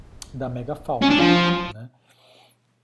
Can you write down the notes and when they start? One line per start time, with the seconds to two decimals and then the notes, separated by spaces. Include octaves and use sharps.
1.02 C#4
1.10 D4
1.19 F3